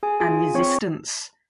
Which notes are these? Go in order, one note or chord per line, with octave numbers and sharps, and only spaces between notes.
G#4 G#5
F4 G#4 G#5
F4
C4 C#5 C#6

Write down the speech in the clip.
and resistance